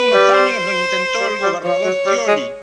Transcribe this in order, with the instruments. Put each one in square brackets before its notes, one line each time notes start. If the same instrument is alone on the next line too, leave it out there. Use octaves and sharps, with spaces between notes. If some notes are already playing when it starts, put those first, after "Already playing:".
Already playing: [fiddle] B4
[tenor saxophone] G3
[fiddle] C5
[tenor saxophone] G3
G3
[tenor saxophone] F3 [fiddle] C#5
[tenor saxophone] F#3
G3
G#3